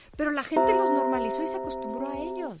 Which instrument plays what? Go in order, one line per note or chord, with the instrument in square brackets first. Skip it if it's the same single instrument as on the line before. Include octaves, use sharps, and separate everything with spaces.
[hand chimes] C4 G4 C5 E5 A#5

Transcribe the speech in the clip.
pero la gente los normalizó y se acostumbró a ellos.